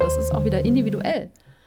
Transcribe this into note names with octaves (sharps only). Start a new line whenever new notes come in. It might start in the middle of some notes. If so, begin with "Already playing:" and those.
D#2 C5
D3
G3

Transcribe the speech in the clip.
Das ist auch wieder individuell.